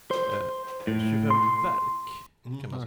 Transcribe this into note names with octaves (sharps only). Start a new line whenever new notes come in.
C5
A2
C6